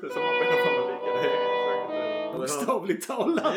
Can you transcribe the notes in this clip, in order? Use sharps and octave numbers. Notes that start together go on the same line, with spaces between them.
G2 F#3 B3 B4
E2 D#3 G3 B3 B4
A2 E3 A3 D#4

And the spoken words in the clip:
så, som man bäddar för man ligger. Det är så enkelt är det. Bokstavligt talat.